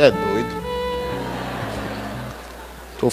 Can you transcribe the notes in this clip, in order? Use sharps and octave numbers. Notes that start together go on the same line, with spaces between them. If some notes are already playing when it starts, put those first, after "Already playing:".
A2 F3 A3 D4 A4
C#2 C#3 F#3 B4
B2 F#3 C#4
A2 G#3 C#4
B2 G#3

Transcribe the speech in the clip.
é doido. Estou